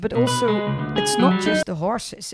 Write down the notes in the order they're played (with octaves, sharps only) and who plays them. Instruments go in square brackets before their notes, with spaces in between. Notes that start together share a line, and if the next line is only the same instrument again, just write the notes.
[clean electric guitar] B2
B4
G#3
C#2
D2
G#4
F#3
G3
D#4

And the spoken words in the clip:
But also, it's not just the horses.